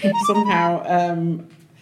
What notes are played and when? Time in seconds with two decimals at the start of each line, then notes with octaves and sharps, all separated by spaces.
0.03 D5
0.13 A#5
0.24 D6
0.34 A#5
0.45 B5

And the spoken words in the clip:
somehow um,